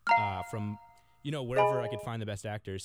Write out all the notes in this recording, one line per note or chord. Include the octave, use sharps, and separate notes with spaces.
F5 A#5 F6
G#4 D#5 G#5 B5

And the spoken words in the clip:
uh, from, you know, wherever I could find the best actors.